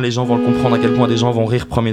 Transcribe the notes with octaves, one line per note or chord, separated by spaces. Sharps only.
B3 G#4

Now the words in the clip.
les gens vont le comprendre, à quel point des gens vont rire premier